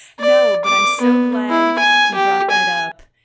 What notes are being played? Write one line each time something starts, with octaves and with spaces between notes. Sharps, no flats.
D5
D6
B3
E4
G#5
G4
G#5